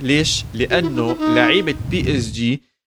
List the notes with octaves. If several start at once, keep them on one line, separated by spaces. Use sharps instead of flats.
F#4
E4
D#4
E4
D#4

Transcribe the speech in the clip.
ليش؟ لأنه لعيبة PSG